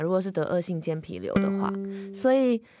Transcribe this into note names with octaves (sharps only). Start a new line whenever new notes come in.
G3